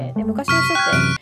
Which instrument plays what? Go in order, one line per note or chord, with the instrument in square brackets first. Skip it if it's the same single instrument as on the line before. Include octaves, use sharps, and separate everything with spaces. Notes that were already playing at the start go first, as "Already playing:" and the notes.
[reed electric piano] G#3 A3
[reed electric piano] F#2 C3 [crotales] C#6 F6 B6
[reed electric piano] G5 G#6 [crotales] C#6 F#6
[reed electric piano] F#2 C3 E3 [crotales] F#6 D7